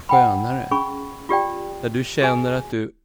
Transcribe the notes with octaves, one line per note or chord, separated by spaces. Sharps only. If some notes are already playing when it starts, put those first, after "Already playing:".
F#5 G5 B5
C#4 G#4 B5 C#6
F4 G4 D5 G5
F#4 G#4 G#5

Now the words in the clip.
skönare. När du känner att du